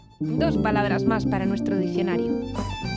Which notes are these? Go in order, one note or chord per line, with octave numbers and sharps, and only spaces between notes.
D#3
D2
G3
C3
G3
C2
C4
A#2
D4
F3
F4
A#3
C4